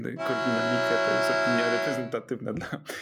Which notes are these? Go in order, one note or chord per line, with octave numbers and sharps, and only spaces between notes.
F#3 C#4 E4